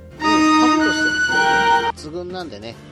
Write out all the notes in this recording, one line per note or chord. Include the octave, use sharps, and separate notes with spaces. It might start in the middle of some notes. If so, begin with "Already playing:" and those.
D#4 A#5 D#6
F#6
A#4 G5